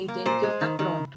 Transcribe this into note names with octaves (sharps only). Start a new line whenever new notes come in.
A#3
A#2 C5
G#3
D#3
D#3